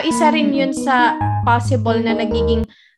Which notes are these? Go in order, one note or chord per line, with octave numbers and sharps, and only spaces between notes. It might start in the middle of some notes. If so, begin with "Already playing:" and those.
Already playing: B5
A#3
D#4
D#4
B3
D#4
A#5
G#2 G#5
G#2
G#2
A#3 A#4
D#4 G#4
D#2 A#4